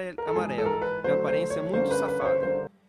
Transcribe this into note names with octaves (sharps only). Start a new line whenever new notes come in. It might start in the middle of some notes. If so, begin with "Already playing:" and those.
A#4
A4
G#2 E3 G#3 G#4
A4
A#4
A4
B4
D3 F#3 A3 C5
C5
C#5
D3 G3 A#3 C#4 C5
B4
B4
C#5
C5
D3 G3 A#3 C5